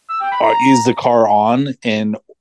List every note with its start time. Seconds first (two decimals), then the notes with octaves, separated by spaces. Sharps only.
0.09 E6
0.20 G5
0.32 B5
0.43 A#5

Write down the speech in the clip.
are, is the car on and